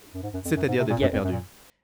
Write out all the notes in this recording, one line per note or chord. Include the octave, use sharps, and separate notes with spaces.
F#2
G#2
F#2
F2
F#2
G#2
C3
A#2
F#2
F2
F#2
A#2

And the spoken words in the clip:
C'est-à-dire d'être perdue